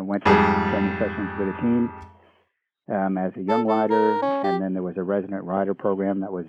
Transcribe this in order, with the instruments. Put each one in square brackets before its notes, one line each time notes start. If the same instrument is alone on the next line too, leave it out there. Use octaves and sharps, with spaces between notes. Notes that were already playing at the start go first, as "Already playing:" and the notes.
[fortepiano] F2 G#2 G3 G#4
[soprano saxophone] A4
A4
A#4
C#4
G4